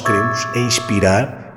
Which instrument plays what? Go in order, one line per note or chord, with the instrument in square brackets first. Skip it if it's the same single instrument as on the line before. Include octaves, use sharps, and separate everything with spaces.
[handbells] E5 C#6 D6 E6 G#6 A6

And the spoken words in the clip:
queremos é inspirar,